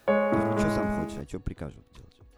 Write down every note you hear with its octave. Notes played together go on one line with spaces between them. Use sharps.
G#3 C#5
A2
G#3